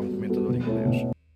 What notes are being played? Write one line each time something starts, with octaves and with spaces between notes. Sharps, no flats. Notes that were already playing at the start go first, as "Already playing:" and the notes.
Already playing: G3 B3 F#4 A4
G3
B3 F#4 A4
B2
A3 C#4 E4
B2